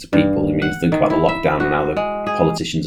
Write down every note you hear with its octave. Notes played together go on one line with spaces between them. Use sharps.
G2
F#5
D#3
E4
E5
F#4
G#3
G#4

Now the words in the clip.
to people. I mean, you think about the lockdown and how the politicians